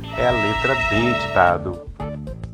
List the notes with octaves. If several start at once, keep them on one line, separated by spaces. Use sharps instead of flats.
E5 A#5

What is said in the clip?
é a letra D de dado.